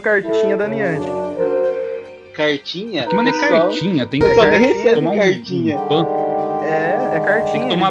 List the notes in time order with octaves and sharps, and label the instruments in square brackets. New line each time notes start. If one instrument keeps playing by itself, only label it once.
[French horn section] E4 A4
C#3
F#2 D4
F#4 A#4 C5
[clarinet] D#4 [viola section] B4
[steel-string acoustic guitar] A#4
[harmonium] D3 D#3 G3 G#3 G4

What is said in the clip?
cartinha da Niantic. Cartinha? Que mano é cartinha, tem que tomar um, cartinha. Um ban. É, é cartinha. Tem que tomar